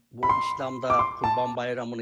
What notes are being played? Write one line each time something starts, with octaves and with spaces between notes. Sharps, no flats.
B5
C6
D6
C6
A5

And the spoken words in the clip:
bu İslam'da Kurban Bayramı'nın